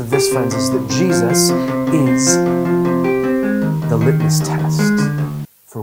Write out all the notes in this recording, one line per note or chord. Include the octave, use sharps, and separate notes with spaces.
G4
C3
C3
C2
C3
F3
F3
C3
C3
C3
C4
F3
C3
F3
C3
G4
C4
G#3
D#2
D#2
D#3
D#3
D#2
D#2
G#3
D3
D2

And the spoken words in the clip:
of this, friends, is that Jesus is the litmus test for